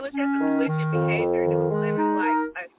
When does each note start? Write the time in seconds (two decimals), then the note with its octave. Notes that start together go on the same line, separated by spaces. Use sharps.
0.14 C#4
0.41 D#3
0.67 D#3
0.93 F2
1.19 F2
1.45 D#3
1.71 G#3
1.97 D#4
2.23 A#4